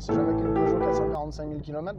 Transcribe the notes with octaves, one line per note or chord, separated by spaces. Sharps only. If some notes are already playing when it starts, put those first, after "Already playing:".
A2 E3 A3 A4
A4
G4
A4
G4 B4
G4